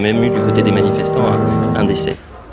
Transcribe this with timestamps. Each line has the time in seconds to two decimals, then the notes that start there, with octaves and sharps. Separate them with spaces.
0.13 D#3 G3
0.35 A2
0.55 B3
0.76 G3
0.97 G3
1.19 A2
1.39 E2
1.61 E2
1.82 G3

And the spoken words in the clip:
même eu du côté des manifestants un, décès.